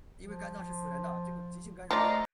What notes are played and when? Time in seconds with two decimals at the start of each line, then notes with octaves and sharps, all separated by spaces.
0.23 F3
1.91 F3 A3 D5 D#5 A#5 C6